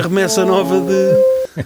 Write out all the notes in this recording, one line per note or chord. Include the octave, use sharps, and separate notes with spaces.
A3
C#3
C5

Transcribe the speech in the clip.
remessa nova de.